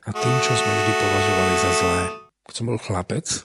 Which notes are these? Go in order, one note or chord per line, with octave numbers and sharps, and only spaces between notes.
A3 F#4 D#6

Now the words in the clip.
a tým, čo sme vždy považovali za zlé. Keď som bol chlapec,